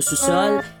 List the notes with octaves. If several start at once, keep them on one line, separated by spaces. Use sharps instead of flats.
C#4